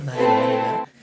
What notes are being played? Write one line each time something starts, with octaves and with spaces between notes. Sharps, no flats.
A3 C4 E4 A4 B4